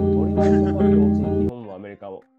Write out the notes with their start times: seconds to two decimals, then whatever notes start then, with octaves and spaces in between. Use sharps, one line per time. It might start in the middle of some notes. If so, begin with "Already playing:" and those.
Already playing: F2 D3 G#3 D#4 G4
0.35 F2 D3 G#3 D#4 G4
0.79 F2 D3 G#3 D#4 G4
1.23 F2 D3 G#3 D#4 G4